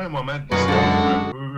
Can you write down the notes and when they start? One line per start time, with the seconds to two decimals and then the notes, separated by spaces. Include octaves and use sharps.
0.51 F#2 D#3 F#3 A#3 G#4 B4
0.68 D3 G#3 F#4 A4 F#5